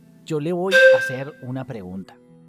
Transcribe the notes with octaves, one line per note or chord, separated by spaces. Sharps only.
C5